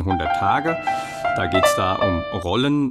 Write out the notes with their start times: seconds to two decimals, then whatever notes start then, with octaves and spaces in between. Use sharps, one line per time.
0.10 G5
0.25 F5
0.30 G5
0.48 G5
0.68 E5
0.87 G5
1.25 F5
1.54 E5
1.63 D5
2.01 D5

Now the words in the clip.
100 Tage. Da geht es da um Rollen,